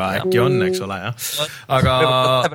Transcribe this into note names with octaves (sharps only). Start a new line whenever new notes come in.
F#3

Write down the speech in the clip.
aga äkki on, eks ole jah, aga